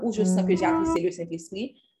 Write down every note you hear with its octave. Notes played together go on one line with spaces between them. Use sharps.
F#3
E4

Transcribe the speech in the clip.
où je sens que j'ai attristé le Saint-Esprit,